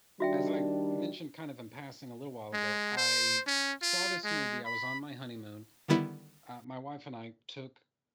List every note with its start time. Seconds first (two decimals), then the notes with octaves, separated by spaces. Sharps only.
0.20 D#3 G3 D4 F#4 E5 G5
2.53 G#3
2.97 C5
3.47 C#4
3.82 F4
4.24 G#3
4.65 B5
5.88 D3 D#3 G3 B3 E4